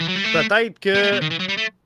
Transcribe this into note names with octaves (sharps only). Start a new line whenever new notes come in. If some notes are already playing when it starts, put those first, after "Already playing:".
E3
F#3
G3
A3
B3
A3
B2
D#3
E3
F#3
G3
A3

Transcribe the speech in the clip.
Peut-être que